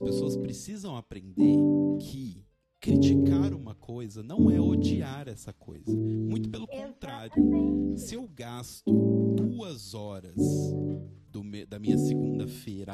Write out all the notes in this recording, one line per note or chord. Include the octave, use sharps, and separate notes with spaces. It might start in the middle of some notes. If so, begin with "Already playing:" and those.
Already playing: B2 G3 C#4 G4 B4
G2 D3 G3 B3 D4
G1 F#2 C#3 G3 C#4
F#1 E2 B2 A3 D4
A2 F#3 A3 E4
D2 D3 G3 B3
A2 G3 C#4
G1 G2 D3 F#3
D3 F#3 B3 F#4